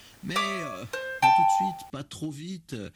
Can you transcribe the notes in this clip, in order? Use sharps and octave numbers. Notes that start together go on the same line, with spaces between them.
C#5 E5 D6 D#6
C5
G5 A5